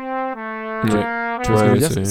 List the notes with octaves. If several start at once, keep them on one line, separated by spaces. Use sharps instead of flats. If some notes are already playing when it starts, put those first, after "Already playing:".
Already playing: C4
A3
A#3
B3